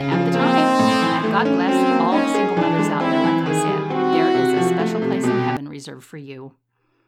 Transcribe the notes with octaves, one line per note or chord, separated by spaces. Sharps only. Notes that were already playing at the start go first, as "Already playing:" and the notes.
Already playing: C#3
F3
A#3 C4
D#4
A2
E3
A3
C#4
F#3 C4
A#3
C#4 D#4
G#4
E3 D4
G#3
C4 E4
E3
D#3 G#4
G3
C4 F#4
E4
C3
F3
A3
C3
B2 G4